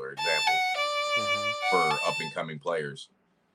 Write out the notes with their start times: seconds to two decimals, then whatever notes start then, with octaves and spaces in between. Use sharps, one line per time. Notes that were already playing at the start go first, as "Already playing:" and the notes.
0.19 A5
0.47 F#5
0.77 D5
1.63 F#5
1.91 A5